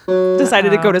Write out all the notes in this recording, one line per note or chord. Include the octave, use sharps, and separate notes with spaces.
F#3